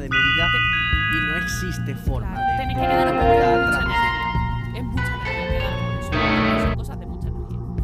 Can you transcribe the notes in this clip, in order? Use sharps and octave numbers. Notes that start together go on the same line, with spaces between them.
D#6 F#6 B6 D#7 F7 F#7
G#6
G5
C4 F4
F4 A#4
F6
A#5 C6
B4 B5
A4 C5 A5
C#5
D#3 A3 C#5 D#5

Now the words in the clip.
de medida y no existe forma de, Tenéis que, quedaros con pueda es mucha energía. Es mucha energía, quedaros con eso. ¿De acuerdo? Son cosas de mucha energía.